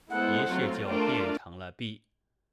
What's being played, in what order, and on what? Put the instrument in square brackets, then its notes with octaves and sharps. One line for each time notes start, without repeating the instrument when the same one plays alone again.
[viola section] G#3 B3 E4 A4 C5 [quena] F#5
[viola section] F#3 A3 C4 F4
[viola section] A3 D4 F4 A#4 D5 [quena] G5
[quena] A5
A5